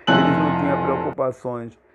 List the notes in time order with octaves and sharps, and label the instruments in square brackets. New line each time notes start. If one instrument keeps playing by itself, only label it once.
[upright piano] F1 F2 E4 G#5 F#6 F#7